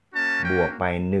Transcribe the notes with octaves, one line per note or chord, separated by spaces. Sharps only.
A#3 C#4 F#4 A5
G5